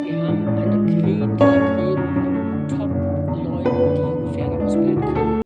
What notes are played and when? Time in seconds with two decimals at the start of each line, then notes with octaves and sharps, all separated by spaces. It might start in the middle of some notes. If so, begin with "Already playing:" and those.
Already playing: D4 D5
0.10 E3
0.28 G#2
0.47 A1
0.66 G#3
0.85 E3
1.03 G#2
1.21 A1
1.41 F#2 C#4 C#5
1.60 A3
1.78 D3
1.97 F#2
2.16 F#2
2.34 A3
2.52 D3
2.71 F#2
2.90 F#1
3.09 D3
3.28 E2
3.47 F#1
3.65 F#1 B3 B4
3.83 D3
4.03 E2
4.21 F#1
4.40 D2
4.58 G#3 D4
4.73 D3 E4
4.87 F#4
4.96 D2
5.02 G#4
5.15 D2 A3 A4